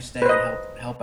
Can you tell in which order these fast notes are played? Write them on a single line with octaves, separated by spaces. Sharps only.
B4 C5 D#5